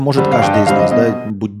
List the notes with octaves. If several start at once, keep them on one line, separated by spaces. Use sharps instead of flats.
D3 G3 C4
F5
G2 G5
D#5
D3 G3 C4 F5
D#5
B2 D#5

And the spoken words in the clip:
может каждый из нас, да, будь